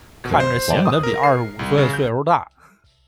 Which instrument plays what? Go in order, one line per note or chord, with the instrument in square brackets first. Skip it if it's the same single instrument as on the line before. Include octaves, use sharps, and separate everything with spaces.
[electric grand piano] B2
C5
D5
D#6
A#4
C7
C2
C#3
G6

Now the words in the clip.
看着显得比二十五岁岁数大。